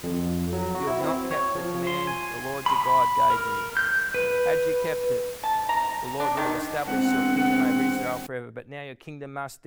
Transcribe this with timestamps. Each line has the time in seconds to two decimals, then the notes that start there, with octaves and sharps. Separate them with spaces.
0.03 F2
0.53 F#3
0.75 F#4
0.87 E4
1.00 C4
1.31 C#5
1.55 F3
1.87 C6
2.07 G#5
2.66 B5
3.30 A#4
3.77 G6
4.14 B4
5.44 A5
5.69 A#5
6.20 D4
6.37 D#3
6.87 E1 C4 F#5